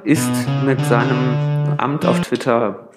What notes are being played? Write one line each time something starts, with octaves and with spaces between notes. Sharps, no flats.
B2
C#3
D3
C#3
D3
F3